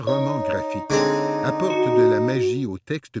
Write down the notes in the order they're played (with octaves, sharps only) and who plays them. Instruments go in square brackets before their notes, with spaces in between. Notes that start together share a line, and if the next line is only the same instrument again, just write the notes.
[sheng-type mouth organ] D#4 [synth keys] C#5
[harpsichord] D3 G#3 C4 [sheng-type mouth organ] D#4
[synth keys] F#4